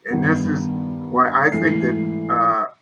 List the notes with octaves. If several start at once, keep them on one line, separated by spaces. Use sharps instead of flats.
G2 D#3 G3 B3
G#2 E3 A3 C7